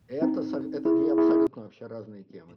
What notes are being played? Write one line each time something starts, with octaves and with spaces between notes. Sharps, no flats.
C4 D#4
E4 G#4
E4 G#4